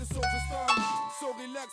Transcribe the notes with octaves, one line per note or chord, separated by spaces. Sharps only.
F#5
A5 C#6 E6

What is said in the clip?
is zo verstaan. Zo relaxed